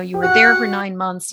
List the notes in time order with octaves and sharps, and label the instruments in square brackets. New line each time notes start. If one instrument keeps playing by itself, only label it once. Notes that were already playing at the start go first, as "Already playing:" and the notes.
[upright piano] G4
[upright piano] F#4 [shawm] F#5